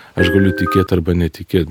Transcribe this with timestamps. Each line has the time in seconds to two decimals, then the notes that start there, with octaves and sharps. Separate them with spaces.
0.18 D#4 G4 C5 G#6
0.37 G6
0.57 G6
0.66 D#6